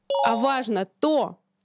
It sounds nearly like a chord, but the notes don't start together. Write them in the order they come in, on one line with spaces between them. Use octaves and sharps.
C#5 A#5 G#5 F5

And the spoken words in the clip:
а важно то,